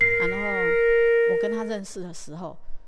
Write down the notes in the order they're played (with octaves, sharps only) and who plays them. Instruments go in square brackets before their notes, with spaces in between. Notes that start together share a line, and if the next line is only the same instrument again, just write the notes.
[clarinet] A#4 [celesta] C7